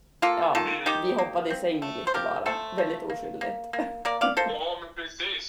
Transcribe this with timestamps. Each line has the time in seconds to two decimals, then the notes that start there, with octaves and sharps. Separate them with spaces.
0.22 A#3 F4 A4
0.55 D#3 F4 A4
0.86 D#3 D#4 G4
1.18 A#3
1.50 C4
1.82 A3
2.07 C5
2.14 F3 G4 A#4
2.46 A3 A4 C5
2.78 F3
3.10 A#3
3.41 A#3
3.73 A#3
4.05 A#3 A#4 D5
4.21 D5 F5
4.37 A#3 A4 C5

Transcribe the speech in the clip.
ja, vi hoppade i säng lite bara, väldigt oskyldigt. Ja, men precis.